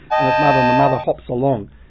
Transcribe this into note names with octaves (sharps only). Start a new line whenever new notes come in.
D#5 G5 A5